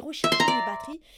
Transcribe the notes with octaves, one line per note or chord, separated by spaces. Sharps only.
E5
C6
A#5
D5